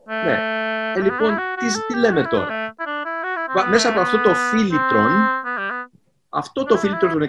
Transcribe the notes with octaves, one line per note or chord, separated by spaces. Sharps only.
A3
G3
A3
B3
D4
E4
F#4
F#4
A4
G4
F#4
E4
D4
A3
E4
D4
E4
F#4
E4
C4
B3
A3
B3
C4
B3
G3
B3
D4
E4
D4
E4